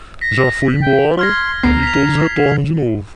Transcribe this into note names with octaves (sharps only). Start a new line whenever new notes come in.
A#6 B6
G5
C6 F6 G#6 A#6
D2 B3 A#5 C7
B6 F7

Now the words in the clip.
já foi embora e todos retornam de novo.